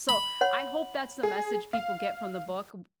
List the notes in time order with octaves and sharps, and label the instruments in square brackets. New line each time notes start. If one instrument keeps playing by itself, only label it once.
[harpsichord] B5
[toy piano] C#5 F#5 C6
[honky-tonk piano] G#4
F5